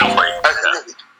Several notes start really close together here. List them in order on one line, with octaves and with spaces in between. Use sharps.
G#5 F#5 F5 D#5 C5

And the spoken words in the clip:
No, Uh,